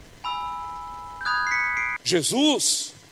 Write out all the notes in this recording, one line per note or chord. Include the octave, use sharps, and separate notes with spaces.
G#5 B5 E6
G6
B5 D#6 F#6 G#6
C7
B6 C#7
C7 D7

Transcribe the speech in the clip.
Jesus,